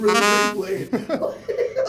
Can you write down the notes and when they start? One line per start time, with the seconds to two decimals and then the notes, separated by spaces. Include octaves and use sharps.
0.08 F#3
0.14 A#3
0.20 G#3